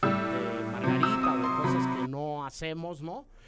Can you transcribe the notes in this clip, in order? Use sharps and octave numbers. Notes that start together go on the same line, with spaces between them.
A2 G3 E6
C3 F#3
E6
D#6
C6
C3 F#3 B5